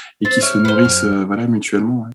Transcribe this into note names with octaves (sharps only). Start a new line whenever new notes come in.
C4 A6
C#5 E5 F6
B4 C5
F#2